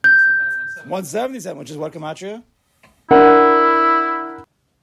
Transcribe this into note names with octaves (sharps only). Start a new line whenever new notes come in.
G6
D4 E4 A#4 F#5